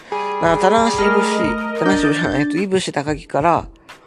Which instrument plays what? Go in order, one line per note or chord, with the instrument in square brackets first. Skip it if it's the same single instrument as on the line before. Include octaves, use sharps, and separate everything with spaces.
[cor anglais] G3 [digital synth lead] G#4
[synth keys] A3 F6 [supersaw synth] A#4 D#5
[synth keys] D4 A6 [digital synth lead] G6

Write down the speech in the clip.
な、棚橋いぶし、棚橋いぶしじゃない、えっと、いぶし高木から、